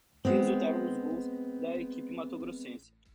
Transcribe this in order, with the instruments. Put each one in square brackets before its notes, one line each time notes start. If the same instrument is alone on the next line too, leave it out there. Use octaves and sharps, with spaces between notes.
[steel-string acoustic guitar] G#3 B3 C4